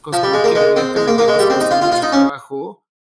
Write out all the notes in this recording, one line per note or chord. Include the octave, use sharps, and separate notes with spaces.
F3
G3
G#3
A#3
G#3
C4
G#3
A#3
A#3
G#3
G3
C4
D#4
F4
F4
F4
D#4
C#4